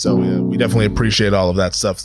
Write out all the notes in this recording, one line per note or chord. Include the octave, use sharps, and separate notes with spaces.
B2 F#3 A3 C#4